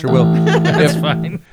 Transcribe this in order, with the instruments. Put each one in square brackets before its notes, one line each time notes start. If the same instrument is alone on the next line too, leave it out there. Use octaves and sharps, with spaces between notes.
[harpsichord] A1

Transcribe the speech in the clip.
sure will. That's fine.